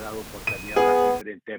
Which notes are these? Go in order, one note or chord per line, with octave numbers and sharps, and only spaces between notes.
D#7
B3 G#4